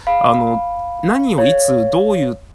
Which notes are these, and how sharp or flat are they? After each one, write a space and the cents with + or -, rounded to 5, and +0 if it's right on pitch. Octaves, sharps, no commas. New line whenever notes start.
F5 +0 B5 +0
C#5 +0 F5 +0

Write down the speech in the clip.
あの、何をいつどういう